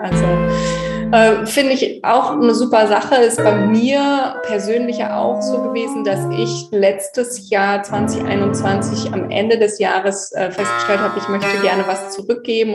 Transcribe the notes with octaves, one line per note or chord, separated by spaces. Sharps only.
G#1 E3 A3 C5
D4 G#4
G5
B2 D#4 A4 C#5 A#5 F6
B4 E5
G#3
G#3
C4
C#4
C#3 F4
F#2 A2 D3 A3 C4
A#2
G3